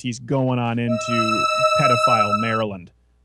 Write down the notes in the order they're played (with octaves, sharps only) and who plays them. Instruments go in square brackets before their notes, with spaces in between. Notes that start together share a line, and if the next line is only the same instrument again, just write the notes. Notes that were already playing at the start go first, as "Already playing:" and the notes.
[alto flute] D#5 [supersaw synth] E6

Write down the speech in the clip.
he's going on into pedophile Maryland.